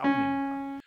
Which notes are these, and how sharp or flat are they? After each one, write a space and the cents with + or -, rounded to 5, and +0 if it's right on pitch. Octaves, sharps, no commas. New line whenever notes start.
C#4 -10